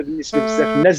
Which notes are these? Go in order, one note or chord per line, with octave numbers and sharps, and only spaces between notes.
A3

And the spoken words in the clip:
بالنسبة بزاف الناس